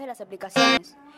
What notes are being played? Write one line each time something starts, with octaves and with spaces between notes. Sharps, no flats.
A#3 C4